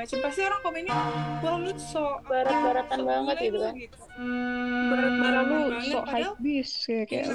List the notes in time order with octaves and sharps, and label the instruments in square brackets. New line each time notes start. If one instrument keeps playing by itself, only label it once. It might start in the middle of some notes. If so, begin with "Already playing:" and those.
[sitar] C5
D3 A#3
A#3 D4
[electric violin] B3 F#5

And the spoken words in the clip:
macam pasti orang komennya wah lu so Barat-baratan so banget gitu kan. gitu. Barat-baratan lu banget sok padahal bis kayak, kayak Iya.